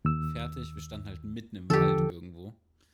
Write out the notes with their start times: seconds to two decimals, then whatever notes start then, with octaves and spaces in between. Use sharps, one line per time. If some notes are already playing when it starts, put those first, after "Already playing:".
0.05 D#2 E6
1.70 E2 D3 F3 G4 A4